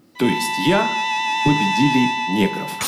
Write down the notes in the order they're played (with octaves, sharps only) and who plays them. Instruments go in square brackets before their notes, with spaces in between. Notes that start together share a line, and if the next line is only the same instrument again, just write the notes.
[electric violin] A5 B5